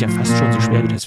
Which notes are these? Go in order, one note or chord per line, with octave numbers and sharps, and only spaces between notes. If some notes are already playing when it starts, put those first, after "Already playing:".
Already playing: A2
F3
A#2 A#3
A2
A2
E3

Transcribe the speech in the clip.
ja fast schon so schwer wie das